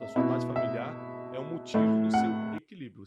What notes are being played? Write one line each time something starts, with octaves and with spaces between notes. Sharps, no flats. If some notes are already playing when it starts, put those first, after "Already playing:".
Already playing: E5
B2 B3 E4
E5
A2 A3 E4
F#5